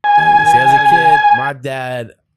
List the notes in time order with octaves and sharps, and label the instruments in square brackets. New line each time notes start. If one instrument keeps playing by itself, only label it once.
[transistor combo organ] G#5